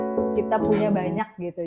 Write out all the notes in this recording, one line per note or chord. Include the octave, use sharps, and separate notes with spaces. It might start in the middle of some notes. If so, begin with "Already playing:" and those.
Already playing: A3 C#4 F#4 B4
A3 C#4 F#4 B4
E3 G#3 C#4
E3